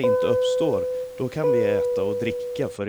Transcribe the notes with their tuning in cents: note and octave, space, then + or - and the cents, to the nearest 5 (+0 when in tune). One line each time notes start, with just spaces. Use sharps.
B4 +35
B4 -15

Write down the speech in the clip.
inte uppstår, då kan vi äta och dricka för